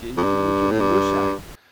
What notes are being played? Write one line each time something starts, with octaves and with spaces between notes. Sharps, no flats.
F2
G2
A2
G2